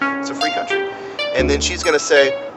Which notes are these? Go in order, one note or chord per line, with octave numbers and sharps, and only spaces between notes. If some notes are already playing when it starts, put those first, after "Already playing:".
C#4
F5
G4
D5
D2
E6
C#5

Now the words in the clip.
It's a free country. And then she's going to say,